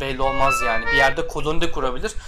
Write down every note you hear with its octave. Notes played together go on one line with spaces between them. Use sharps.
C#5
E6
D5
A#4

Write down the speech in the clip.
Belli olmaz yani. Bir yerde koloni de kurabilir.